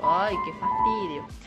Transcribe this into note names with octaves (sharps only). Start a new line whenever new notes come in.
B5
C6
B5
A5
B5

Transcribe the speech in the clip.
Ay, qué fastidio.